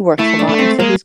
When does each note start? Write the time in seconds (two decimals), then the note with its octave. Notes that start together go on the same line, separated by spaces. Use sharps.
0.19 A3 E4
0.39 D4
0.49 A3
0.59 C4
0.79 G#3 A#3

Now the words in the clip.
works a lot. And so he's